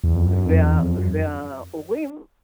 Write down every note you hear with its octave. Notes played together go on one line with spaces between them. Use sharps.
E2
F2
F#2
F2
E2
F2
F#2